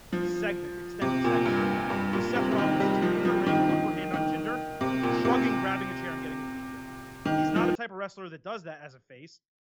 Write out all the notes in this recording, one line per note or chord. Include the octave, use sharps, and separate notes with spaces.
F3
C3
A#2
G2
G2
A#2
C3
C3
D#3
G3
F3
F3
D#3
D#3
D#3
C3
A#2
C3
D#3
F3